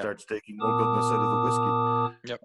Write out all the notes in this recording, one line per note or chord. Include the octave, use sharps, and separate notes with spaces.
A#2 B3 A#4 A5 D6 D#6